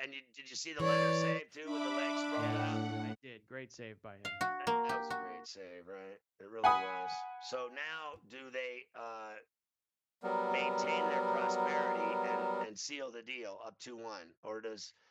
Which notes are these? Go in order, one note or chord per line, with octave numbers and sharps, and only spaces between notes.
E3 C#5 D5
D4 E5 B5 D6
A2 F#5
F5
F#4
A#3
G4
F#4
F#5 G#5 B5 D#6
F#3 G3 B3 A#4